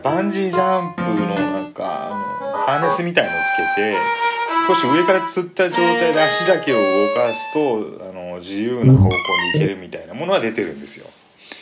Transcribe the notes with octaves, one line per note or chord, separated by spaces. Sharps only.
E4
F4
F3
F3
D4
G4
B4
C#4
G#3 D4 B4 D#5
E5 F#5 G#5
G#4 B4 C#5 G5
G5
A#4
E4
A#3 A#4
G#4 D#5
C#5
A5
C3
G2
C#6
C6
A#5
D#3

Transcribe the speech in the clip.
バンジージャンプのなんかあのハーネスみたいのをつけて少し上からつった状態で足だけを動かすとあの自由な方向に行けるみたいなものは出てるんですよ